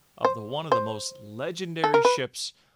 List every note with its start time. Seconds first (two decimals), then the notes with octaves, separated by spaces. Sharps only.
0.25 C5
0.72 C5
1.84 A4
1.94 A#4
2.05 B4